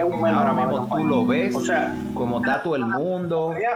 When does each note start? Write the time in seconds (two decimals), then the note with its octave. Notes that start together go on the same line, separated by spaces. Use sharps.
0.11 A#2 G#3 A#3
0.99 A#2 F#3 B3
1.09 B3
1.20 A#4
1.32 A#4
1.43 F#4
1.57 E4
1.71 D#4
1.85 E2 C#3 G#3
2.21 A#3
2.29 B3